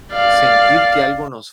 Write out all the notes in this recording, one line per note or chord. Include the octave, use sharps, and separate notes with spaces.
D5 F5